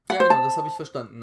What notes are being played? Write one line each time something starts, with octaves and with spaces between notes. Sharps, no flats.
F#5
C5
A5